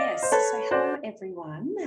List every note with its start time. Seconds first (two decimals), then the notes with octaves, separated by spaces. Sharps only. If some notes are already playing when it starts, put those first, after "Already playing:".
Already playing: D5 D#5 F5
0.23 C5
0.32 A4 B4 C#5
0.71 F#4 C5 D5